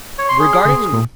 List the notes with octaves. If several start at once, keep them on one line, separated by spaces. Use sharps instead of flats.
C#5
C6
G#4